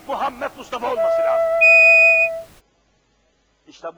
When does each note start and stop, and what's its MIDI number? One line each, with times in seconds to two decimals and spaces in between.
0.96 2.35 76
1.61 2.24 99